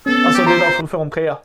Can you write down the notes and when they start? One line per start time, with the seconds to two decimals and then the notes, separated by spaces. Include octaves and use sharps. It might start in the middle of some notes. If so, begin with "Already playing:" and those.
0.06 B3 C#4 A4
0.34 G4
0.46 F4 C5 A#5